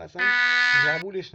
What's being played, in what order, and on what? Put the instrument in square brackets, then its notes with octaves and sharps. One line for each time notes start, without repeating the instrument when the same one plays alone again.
[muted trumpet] B3